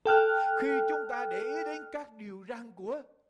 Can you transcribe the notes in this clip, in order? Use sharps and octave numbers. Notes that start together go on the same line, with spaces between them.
A4 G5 F6 F#6